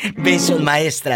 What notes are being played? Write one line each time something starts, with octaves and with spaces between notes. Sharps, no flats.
F3 A#3 C#4